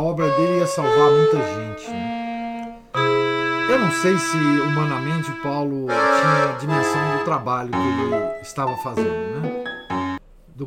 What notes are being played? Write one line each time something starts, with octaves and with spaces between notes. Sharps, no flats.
C#5
A4
D#4
A#3
C3 E4 G#4
C#4 A4 A#4 C5 D5 G#5
G#2 E4 G#4 A5
F#2
G#4
E5
A5
A3
B3
G#6
F#2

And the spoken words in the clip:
obra dele ia salvar muita gente, né? Eu não sei se humanamente o Paulo tinha dimensão do trabalho que ele estava fazendo, né? Do